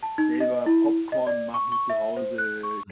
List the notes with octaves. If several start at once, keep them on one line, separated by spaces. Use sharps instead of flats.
A5
D#4
D#5
E4
D#5
D5
C#6
C#6
E5
C5
F#6
C#6